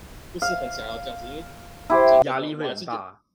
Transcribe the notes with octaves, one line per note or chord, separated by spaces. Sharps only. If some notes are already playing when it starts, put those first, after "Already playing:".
F5
E4 G4 C5